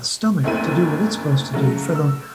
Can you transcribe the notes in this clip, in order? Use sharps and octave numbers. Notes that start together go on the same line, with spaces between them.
F#1 D2 C4 E4 A#4 D#7
C#3 F#3 A3
E6